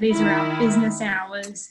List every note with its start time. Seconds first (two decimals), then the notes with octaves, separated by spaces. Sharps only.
0.12 D#3 E4